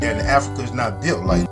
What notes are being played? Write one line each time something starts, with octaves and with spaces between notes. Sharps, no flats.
D4
F3 C4